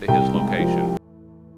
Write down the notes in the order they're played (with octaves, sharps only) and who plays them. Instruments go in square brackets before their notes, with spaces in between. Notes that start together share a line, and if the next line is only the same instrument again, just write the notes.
[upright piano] C2 G5
G#3
F3